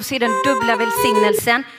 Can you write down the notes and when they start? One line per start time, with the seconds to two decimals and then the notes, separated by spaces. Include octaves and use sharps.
0.25 G4 C5
0.43 C5
0.60 A#4
0.72 B4
0.78 A#4
0.96 G#4 B4
1.14 A4 B4